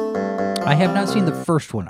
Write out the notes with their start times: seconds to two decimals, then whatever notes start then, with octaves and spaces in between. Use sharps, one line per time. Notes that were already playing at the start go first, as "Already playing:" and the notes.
Already playing: A3 C4 D4
0.15 G2
0.39 G2
0.62 F3
0.85 G3 C4
1.08 C2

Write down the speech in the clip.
I have not seen the first one.